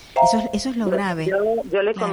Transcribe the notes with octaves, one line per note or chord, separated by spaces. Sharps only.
C5 E5 F5 G5 A#5